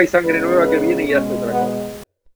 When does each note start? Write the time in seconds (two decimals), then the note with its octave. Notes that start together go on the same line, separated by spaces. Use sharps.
0.23 E2 C#3 G#3 B4
0.65 B4
1.07 B2 G#3 C#4
1.49 B3